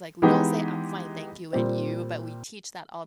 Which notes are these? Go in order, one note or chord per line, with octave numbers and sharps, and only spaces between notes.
E3 G#3 B3 D#4 G4
A#2 G3 C4